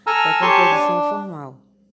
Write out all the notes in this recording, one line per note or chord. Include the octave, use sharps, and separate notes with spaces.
A4 G#5 A#5 E6 F6
G4 C#5 G#5 A5 C6 C#6
D4